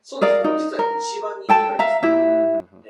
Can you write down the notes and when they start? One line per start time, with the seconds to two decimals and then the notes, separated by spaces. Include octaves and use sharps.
0.21 G#4 A#4 D5 F5
0.44 D#4
0.79 A#4
1.49 A4 G5 A5
1.79 E5 F5 A#5
2.03 E4 G4 E5